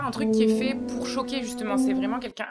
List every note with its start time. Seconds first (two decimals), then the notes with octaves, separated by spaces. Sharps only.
0.17 A3
0.54 F2 D3 F3 B3
1.70 C4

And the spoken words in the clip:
un truc qui est fait pour choquer justement. C'est vraiment quelqu'un.